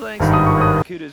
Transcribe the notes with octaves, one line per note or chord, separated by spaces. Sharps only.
G#1 G2 D#3
D#6
C#6
D#6